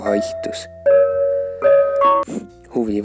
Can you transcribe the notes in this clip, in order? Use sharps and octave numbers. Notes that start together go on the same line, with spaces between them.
E5
A#4 C#5
A4 C#5 D#5
E4 C#6